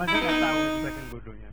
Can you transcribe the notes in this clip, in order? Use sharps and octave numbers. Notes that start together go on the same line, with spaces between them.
E4
D#4
B3
D#4